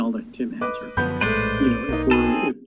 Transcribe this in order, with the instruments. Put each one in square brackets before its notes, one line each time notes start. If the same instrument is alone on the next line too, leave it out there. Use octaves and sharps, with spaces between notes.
[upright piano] B4 D#5 D6
[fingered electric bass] F#2 D3 F3 [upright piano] B3 B5 G6
[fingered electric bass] A#1 A2 [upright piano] G#3 A3 [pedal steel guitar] B4 C5 D5
[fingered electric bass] B1 [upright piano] A#3 D#4
[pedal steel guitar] C4 G#4 A4